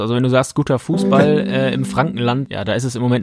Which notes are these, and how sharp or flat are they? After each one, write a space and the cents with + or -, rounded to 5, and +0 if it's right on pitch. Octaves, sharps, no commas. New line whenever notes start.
G3 +0 B3 +0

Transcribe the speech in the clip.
Also wenn du sagst, guter Fußball äh, im Frankenland, ja, da ist es im Moment